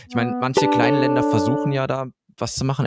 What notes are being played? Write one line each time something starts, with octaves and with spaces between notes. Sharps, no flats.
B3
D4 G4 B4 A5
A4 C#5 D5